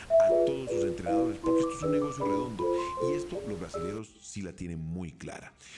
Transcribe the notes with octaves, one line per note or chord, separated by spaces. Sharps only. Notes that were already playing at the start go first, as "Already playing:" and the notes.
E5
F4 G#4 B4 D5
F4 G#4 B4 D5
E4 B4 D5 F5
E4 B4 D5 C6
D6
D4 G#4 B4 D5 E6
D6
D4 G#4 B4 D5 B5
F4 A4 C5 B5
C6
F4 A4 C5
G#4 D5
G#4 D5 E6